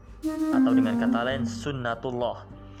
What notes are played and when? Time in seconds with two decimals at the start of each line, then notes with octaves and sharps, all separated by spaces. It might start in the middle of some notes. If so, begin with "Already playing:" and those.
0.23 D#4
0.39 D#4
0.53 C4
0.68 C4
0.83 A#3
1.07 C4
1.12 A#3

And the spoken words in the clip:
Atau dengan kata lain sunnatullah